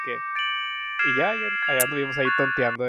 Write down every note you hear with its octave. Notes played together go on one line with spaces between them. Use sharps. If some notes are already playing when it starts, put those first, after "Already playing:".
Already playing: D6 G6 A#6 C#7
A6 D7 F#7
F6 G#6 C7 E7
G#6 C7 F7
C#6 F#6 A6